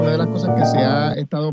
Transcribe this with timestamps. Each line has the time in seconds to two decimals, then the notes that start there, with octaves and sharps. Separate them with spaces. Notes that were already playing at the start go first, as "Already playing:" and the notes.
Already playing: A#2 A#4 D5
0.19 A3
0.47 A#2 D5 F#5
0.61 D#5 G5
0.76 A3 D#5 G5
0.90 D5 F#5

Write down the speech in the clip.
una de las cosas que se ha estado